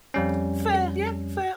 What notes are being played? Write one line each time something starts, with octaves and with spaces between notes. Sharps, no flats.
F2 G3 C#4